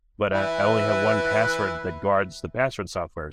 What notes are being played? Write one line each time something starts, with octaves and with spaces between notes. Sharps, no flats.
E3 B4 E5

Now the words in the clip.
but I only have one password that guards the password software.